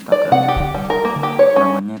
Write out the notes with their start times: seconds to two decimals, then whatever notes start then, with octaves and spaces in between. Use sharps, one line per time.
0.12 D5
0.32 F#5
0.48 G4
0.75 G3
0.90 A#4
1.05 A#3
1.23 G4
1.39 C#5
1.56 C#4